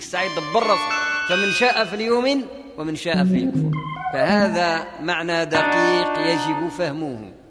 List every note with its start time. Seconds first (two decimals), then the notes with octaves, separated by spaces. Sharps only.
0.13 D5 C6
0.58 D4 C#6
0.90 E6 F#6 E7
1.30 D#6 G6 D#7 F#7
3.14 F#3
3.36 C4
3.55 D#3
3.73 C6
3.96 F#5
4.15 D#5
4.29 G#3
4.44 A5
4.63 B5
5.55 D4 D#4 F#4